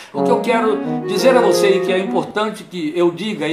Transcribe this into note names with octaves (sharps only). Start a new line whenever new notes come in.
C#3 F#3
G#3
B3
C#4
D#3 B3
F#4
F3 A#4
A#4
G#4
F#4
A#3
B3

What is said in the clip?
O que eu quero dizer a você e que é importante que eu diga, e